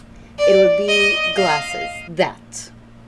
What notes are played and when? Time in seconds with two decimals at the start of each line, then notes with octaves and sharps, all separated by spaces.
0.39 D5
0.89 D#5
1.38 F5